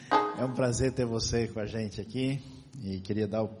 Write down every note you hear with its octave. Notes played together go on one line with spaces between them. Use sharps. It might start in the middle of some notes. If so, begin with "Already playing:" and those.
D#4 G#4 A4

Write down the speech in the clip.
É um prazer ter você com a gente aqui e queria dar